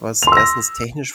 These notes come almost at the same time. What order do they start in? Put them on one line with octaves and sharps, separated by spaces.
F7 C6 E6 A#6